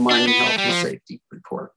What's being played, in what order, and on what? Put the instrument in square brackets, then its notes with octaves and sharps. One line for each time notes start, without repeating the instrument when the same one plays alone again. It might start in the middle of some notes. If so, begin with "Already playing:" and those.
[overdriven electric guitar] D4
B3
A3
G3
F3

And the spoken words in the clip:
mining health and safety report.